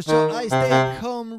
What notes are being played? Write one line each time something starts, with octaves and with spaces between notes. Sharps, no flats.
D#3
C3
C3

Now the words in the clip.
yo I stay at home